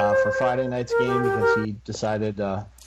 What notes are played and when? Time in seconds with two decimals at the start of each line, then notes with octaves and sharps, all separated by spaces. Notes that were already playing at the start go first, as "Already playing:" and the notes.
Already playing: C5
0.90 A#4
1.06 G4
1.23 G4
1.40 A#4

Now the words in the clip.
uh, for Friday night's game because he decided uh,